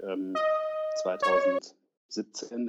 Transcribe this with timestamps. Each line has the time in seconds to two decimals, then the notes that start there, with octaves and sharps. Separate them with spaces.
0.35 D#5
1.22 C#5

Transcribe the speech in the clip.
ähm, 2017